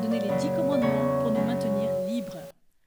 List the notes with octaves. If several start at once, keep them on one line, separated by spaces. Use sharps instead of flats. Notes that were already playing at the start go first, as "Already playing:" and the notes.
Already playing: A#2 F#3
D5
F#2 C#3 F#3
D5
E2 C#3 F#3 C#5
F#2 C#3 F#3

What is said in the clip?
donné les dix commandements pour nous maintenir libres.